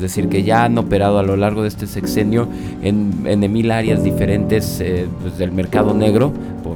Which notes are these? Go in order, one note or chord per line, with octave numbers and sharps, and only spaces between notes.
D3 F3 G#3 C#4
D3 F#3 B3
E2 B2 G#3 B3 D4
G3 A#3 C#4 F#4 A4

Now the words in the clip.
decir, que ya han operado a lo largo de este sexenio en, en mil áreas diferentes eh, pues, del mercado negro,